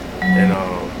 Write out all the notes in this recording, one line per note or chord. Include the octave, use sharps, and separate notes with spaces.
F#3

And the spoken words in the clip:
and um